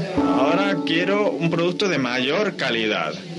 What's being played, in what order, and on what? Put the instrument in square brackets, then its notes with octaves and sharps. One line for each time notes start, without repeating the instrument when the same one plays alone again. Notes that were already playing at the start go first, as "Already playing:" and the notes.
[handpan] C#4 D4 A4